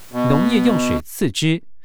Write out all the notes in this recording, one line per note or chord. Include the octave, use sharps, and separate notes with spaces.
B2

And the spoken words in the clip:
农业用水次之，